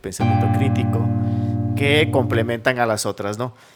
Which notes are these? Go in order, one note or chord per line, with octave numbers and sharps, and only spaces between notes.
G2 A#2 G5